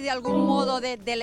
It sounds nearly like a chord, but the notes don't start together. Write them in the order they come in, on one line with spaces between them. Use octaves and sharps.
B4 G3 D4 D#4 C4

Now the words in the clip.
de algún modo del